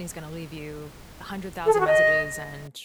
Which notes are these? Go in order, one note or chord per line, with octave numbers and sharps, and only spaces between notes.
A4
G#4
F#4
D#5